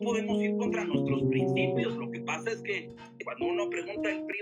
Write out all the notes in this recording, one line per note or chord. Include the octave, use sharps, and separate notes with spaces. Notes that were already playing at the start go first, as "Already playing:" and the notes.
Already playing: G#3 A#3
G#3
G#3
F3
C#3
C3
C3
F#3
F#3
A#3
F4
D#4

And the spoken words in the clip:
podemos ir contra nuestros principios. Lo que pasa es que cuando uno pregunta el PRI,